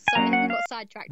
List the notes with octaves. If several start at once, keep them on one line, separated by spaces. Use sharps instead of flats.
G#5
F#3 A#3 C#4 A#5
F#5
F5